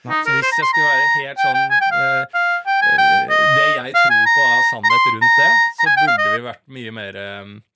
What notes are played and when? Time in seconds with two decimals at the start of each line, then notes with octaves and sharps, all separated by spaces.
0.10 D#4
0.26 A#4
0.43 C5
0.52 A#5
0.63 C6
0.74 A#5
1.38 G5
1.54 G5
1.71 G#5
1.81 G5
1.91 F5
2.35 F5
2.66 G5
2.82 G#5
2.98 G5
3.30 D#5
3.95 F5
4.10 G#5
4.26 A#5
4.84 A#5
4.90 C6
5.22 A#5
5.80 A#5
5.86 G#5
5.97 G5
6.07 F5
6.18 D#5